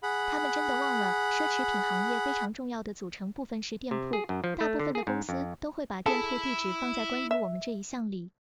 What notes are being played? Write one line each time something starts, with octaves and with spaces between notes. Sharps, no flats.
G#4 F#5 B5
C3
G#4
F#2
F3
A3
D3
G#4
G#2
F2
E4 G#4 A4
E5